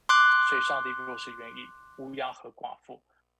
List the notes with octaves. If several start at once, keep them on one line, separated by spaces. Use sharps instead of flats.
C6 D6 F#6